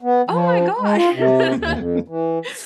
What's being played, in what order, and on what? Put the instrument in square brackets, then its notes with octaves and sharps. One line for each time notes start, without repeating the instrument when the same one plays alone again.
[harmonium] B3
F3
G#3
F4
C3
D#2
F2
E3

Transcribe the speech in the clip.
oh my God.